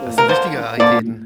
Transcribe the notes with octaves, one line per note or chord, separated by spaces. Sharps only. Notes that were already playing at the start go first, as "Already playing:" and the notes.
Already playing: F3 A#3
A#4
D3 F3 A#3 C5
D3 F3 A#3 D5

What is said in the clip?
Das sind äh, richtige Raritäten.